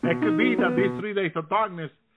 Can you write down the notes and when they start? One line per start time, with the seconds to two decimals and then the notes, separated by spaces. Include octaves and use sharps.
0.03 B2
0.22 D#4
0.40 F#3
0.58 B3
0.77 B2